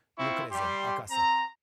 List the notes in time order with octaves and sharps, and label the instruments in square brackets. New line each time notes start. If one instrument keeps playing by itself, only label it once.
[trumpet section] C4 E4 F4 C#6
G3 G4 C6
C4 A#5